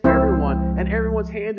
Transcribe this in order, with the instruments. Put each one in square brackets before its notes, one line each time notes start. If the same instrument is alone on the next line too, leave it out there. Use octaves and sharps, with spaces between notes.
[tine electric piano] C#2 F3 G#3 [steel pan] C4 E4 C5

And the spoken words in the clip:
everyone, and everyone's hand